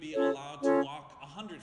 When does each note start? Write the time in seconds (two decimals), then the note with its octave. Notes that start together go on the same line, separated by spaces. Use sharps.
0.12 C#4 F4 A4 C#5
0.62 C#4 F4 A4 C#5